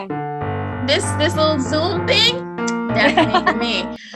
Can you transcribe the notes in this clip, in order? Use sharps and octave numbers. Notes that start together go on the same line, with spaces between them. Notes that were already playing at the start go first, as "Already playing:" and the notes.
D3
G1
G1
G2
F3
G1
F3
F3
A#3
B1
B1
A#3